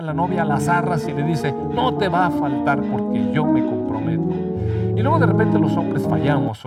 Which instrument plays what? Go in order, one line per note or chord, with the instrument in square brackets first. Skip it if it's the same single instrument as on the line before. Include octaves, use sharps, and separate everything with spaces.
[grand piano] C#3
G#3
D3
A#3
A3
F3
A#3
G#4
D3
D3
F3
D4
D4
A#3
G#3
G#3
B3
B3
D#4
F#4
C#4
E3
F#3
A3
A2
F#3
A2
E3
G#3
D#4
C#4
G3
D#3
C#4